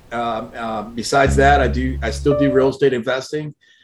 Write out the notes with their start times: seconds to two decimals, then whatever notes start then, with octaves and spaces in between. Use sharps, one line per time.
1.27 C#2
2.31 D5